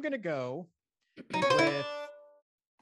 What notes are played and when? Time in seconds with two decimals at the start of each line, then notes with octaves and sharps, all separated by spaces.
1.34 D#4
1.42 C#4
1.50 C5
1.59 E4
1.67 D4